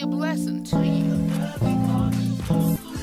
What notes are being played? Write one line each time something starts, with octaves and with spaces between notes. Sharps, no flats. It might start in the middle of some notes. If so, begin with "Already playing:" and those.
Already playing: F3 A#3 D4
E3 G#3 C#4
A#2 F3 G#3 C4
E3 G#3 C#4